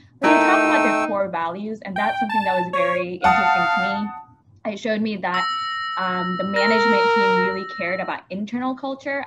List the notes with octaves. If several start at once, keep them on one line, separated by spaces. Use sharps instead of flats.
A3 D#4 E4 A4 A#4 G5 E6
G5
A5
C#5
F5 F#5 A5 D#6
E6 A#6
A#4 A#6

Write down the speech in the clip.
but they talk about their core values and that's something that was very interesting to me. It showed me that um, the management team really cared about internal culture.